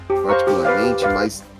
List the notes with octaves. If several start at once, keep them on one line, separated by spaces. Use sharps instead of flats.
G4
C5 F5 A#5 C#6
G4
B4 D5 F5
G4
B4 D5 F5